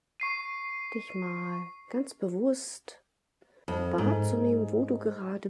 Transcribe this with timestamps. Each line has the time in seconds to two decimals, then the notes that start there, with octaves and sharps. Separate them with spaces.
0.20 C#6 C7 D#7
3.68 F2
3.98 G#2